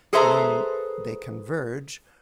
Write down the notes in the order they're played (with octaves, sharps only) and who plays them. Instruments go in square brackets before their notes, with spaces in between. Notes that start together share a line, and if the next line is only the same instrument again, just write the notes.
[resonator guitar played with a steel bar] G#4 A4 B4 C5 E5 A#5